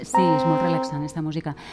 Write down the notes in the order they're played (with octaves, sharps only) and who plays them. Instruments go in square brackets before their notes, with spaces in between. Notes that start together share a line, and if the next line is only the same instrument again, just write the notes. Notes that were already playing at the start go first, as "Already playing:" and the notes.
[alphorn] C4 [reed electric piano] A#5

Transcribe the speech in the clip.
Sí, és molt relaxant, esta música.